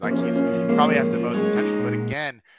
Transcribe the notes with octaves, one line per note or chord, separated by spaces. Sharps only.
F3 A#3
C#4
A#3
F4
C#4
F3
G#3 A#3
F3
F4
G#3 C#5
D#4
A#2